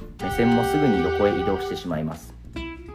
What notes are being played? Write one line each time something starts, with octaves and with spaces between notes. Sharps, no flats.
G4 F#5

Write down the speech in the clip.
目線もすぐに横へ移動してしまいます。